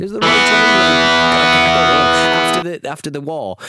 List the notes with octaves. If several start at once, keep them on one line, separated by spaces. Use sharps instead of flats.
E3 B3